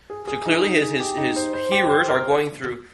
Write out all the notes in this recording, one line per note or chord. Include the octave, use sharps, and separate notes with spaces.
G#4
G#4
D#4
D#4
G#4
G4
D#4
C5
C5
G4
C5
A#4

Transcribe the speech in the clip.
So clearly, his, his, his hearers are going through